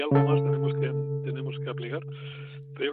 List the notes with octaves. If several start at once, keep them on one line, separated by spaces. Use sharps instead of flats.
C#3 A4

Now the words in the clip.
algo más tenemos que tenemos que aplicar. Pero yo